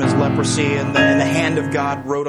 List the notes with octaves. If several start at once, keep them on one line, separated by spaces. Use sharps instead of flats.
C2 F2 A2
G#1 C#3 D#5 G#6 D#7 F7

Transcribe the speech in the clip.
his leprosy and the, and the hand of God wrote